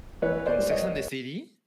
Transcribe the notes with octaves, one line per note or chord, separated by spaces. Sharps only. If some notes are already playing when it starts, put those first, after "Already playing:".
E3 B4 C#5
C5 D5
G3
C#5 D#5